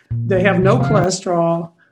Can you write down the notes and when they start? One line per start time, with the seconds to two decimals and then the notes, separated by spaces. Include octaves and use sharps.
0.11 A#2
0.37 F3 A#3
0.62 C3
0.80 F5
0.89 D#3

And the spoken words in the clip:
They have no cholesterol.